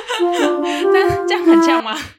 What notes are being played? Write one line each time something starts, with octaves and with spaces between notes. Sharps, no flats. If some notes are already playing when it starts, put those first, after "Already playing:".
F4
D4
F4
G4
F4
E4